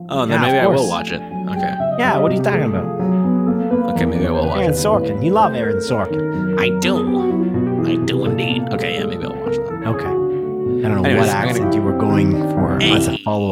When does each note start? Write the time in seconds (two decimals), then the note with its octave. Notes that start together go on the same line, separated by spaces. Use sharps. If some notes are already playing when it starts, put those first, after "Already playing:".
Already playing: F3
0.12 G3
0.36 G3 G5
0.60 F3 G#5
0.84 A3
1.07 D4
1.31 F#3
1.56 G#3 G5
1.67 G5
1.80 C#3 E5
1.91 D#5
2.03 G3 E5
2.15 D#5
2.27 C3
2.39 G4
2.51 A3 G#4
2.75 F3
2.99 F#3
3.24 B3
3.47 A#3 A4
3.71 A#3 B4
3.95 E2 A#4
4.15 E2 D5
4.24 C#5
4.34 C5
4.43 C#3 B4
4.67 D#2
4.91 A2
5.15 A2
5.38 A3 C5
5.62 A3 A#4
5.87 C#4
6.10 D#3
6.34 F#2
6.59 F#2
6.82 B3 A4
6.95 G#4
7.07 B3 G4
7.19 F#4
7.30 F#3 E4
7.43 F4
7.54 B2 F#4
7.67 G4
7.78 E3 G#4
8.02 C3
8.26 A#2 A4
8.50 A#3
8.74 G#3
8.98 G#3
9.21 C#2 A4
9.46 C#2 A#4
9.70 E3 A4
9.82 C#5
9.93 C#3 G#4
10.06 F#4
10.18 D3
10.42 A3
10.66 B2
10.89 B2
11.13 C#3 G4
11.29 F#4
11.37 F3
11.46 F#4
11.62 E4 G4
11.85 C4
12.09 D#3
12.33 D4
12.57 C2
12.81 E3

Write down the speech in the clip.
Oh, then Yeah, maybe I will watch it. Okay. Yeah. What are you talking about? Okay, maybe I will watch Aaron it. Sorkin. You love Aaron Sorkin. I do. I do indeed. Okay, yeah, maybe I'll watch that. Okay. I don't know Anyways, what I'm gonna- accent you were going for as a follow